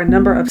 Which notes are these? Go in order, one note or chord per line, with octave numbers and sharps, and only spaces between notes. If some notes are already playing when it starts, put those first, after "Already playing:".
A1 B3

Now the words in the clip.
a number of